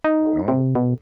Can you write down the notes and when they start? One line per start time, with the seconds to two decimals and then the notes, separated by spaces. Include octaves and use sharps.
0.04 D#4
0.48 C3
0.75 B2